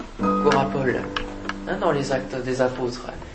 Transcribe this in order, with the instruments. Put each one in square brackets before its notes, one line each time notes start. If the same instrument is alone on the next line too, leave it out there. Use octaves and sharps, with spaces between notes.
[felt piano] G1 G2 D#6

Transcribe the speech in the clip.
qu'aura Paul hein, dans les actes des apôtres.